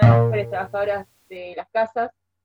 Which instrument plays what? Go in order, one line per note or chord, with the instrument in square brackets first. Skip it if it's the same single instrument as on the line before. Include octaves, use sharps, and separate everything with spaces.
[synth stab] A#2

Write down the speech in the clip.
De las mujeres trabajadoras de las casas,